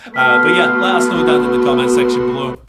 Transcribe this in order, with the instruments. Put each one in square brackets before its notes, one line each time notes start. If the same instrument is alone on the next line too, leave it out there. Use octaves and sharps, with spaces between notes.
[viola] A3 B3 [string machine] F#4 C6 [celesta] A5 F6 B6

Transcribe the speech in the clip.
Uh, but yeah, let us know down in the comments section below.